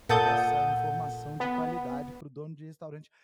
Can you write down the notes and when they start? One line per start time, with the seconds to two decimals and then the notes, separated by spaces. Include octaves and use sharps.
0.09 A#2 A4 F#5 A5 D#6 G6
1.40 B3